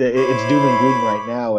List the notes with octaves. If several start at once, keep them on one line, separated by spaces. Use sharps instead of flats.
E4 C5 C#5 B5 D6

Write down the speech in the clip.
it it's doom and gloom right now,